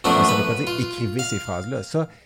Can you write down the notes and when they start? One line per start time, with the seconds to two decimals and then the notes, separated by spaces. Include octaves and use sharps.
0.04 F#2 F3 A3 B3 D4
0.29 B4
0.67 F4
1.19 F5